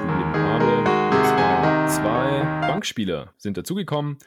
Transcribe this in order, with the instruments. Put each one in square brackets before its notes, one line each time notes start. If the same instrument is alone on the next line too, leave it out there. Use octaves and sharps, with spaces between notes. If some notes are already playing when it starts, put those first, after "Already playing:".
Already playing: [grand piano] D#3 G#3 C#5
D#2 A#4
D#3 G#4
G#3 A#4
G#3 F#4
C3 G#4
F#5
C3 G#5
F#5
D#3 D#5
D#2
D#3 C#5
D#3
F5